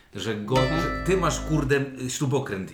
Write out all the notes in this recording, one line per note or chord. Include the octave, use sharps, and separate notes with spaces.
G#1 C4 D5 E5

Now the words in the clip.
że, go, Mhm. że ty masz kurde śrubokręt.